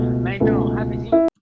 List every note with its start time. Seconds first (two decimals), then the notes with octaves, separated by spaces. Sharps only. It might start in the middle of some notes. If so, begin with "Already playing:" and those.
Already playing: C#2 B2 A3
0.40 C#2 B2 A3
1.12 E4